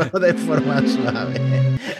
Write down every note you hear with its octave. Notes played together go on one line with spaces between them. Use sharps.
A3 B3 C4 G4
C3 C#5